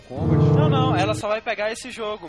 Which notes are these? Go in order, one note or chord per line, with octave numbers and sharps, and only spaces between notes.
E2 G2 A#2 D3 D#3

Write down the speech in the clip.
Kombat? Não, não, ela só vai pegar esse jogo.